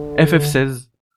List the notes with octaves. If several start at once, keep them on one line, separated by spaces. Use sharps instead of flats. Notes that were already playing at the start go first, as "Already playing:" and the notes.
Already playing: D3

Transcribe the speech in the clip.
FF16,